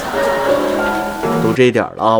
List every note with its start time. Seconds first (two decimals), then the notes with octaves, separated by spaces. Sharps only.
0.13 G#4 C#5 A#5
0.46 G#3 D4 E4 F#4 C5 C#5
0.78 F#5 A5 F6
1.23 E3 F#3 A#3